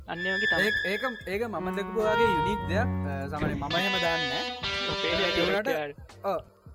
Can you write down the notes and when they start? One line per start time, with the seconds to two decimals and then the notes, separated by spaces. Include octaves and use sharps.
0.18 G#6 A6
1.57 F#3
2.02 A#4
2.60 F#2
3.71 B3
4.64 G3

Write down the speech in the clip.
අන්නගේ තම ඒක ඒක මම දකපුවාගේ යුනික් දෙයක්. සමන මම එහෙම දාන්න පේ ඇතිවනට